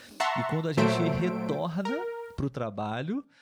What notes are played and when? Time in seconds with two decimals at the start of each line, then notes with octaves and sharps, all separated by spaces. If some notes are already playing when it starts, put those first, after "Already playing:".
0.20 E5 F#5 A5 A#5 C6 C#6
0.77 A#2 F#3 A3 C5 E5 D7
1.85 A#4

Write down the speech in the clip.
E quando a gente retorna pro trabalho,